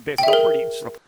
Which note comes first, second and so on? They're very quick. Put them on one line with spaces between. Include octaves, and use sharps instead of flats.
G5 E5 G#4 A#4